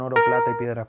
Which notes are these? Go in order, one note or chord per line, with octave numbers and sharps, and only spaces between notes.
A#4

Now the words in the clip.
oro, plata y piedras